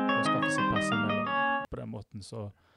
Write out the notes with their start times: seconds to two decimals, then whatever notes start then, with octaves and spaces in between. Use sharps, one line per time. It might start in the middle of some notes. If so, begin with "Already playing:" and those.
Already playing: G#3 C4
0.09 C#5
0.25 D#3 D#5
0.42 C#5
0.58 G3 C5
0.76 D#5
0.92 A#3 F5
1.09 D#5
1.26 C#4 C#5